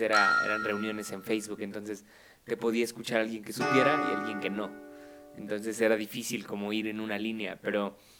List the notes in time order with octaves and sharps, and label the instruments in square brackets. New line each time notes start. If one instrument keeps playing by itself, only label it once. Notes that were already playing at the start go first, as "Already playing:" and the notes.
[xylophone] E6 F6 A#6
[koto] D4 F#4 G#4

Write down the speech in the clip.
era, eran reuniones en Facebook, entonces te podía escuchar a alguien que supiera y alguien que no. Entonces era difícil como ir en una línea, pero